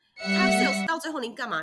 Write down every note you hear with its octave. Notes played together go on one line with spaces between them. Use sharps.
G3 E5 F#5 C#7